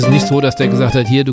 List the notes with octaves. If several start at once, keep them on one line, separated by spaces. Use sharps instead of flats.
C3 G3 D5
G#5
F5
F5
C3 D#3 G3
G#5
G5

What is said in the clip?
ist nicht so, dass der gesagt hat, hier du